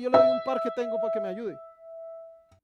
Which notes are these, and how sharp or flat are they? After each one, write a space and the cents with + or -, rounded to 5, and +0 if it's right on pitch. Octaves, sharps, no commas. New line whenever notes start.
E5 -5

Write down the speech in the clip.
Yo le doy un par que tengo para que me ayude.